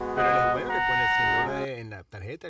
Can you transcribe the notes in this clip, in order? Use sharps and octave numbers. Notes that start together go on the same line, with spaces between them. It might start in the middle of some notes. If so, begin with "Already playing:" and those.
Already playing: G#3 B3 F#4
D#5 F#5
F#5 A#5
G#3 C#4 F#4